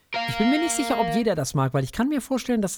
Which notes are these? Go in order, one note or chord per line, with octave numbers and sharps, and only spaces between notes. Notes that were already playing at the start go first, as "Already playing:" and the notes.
A#4 F5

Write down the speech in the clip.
Ich bin mir nicht sicher, ob jeder das mag, weil ich kann mir vorstellen, dass